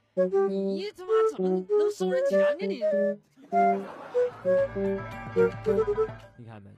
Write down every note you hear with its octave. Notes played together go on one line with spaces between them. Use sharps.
F#3 C#5
G4
G3
A4
F#3
G#4
F#3
C5
C#5
G3 D5
G3
D#5
G#3 D5
G3 F5
B4
F#3 C#5
G3
F#3 A#4
G3 A4
A4
G#4
A4